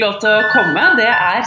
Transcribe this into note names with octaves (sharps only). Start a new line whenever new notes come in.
F#6
A6
F#6
F#6
F#6
A6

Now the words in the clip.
lov til å komme. Det er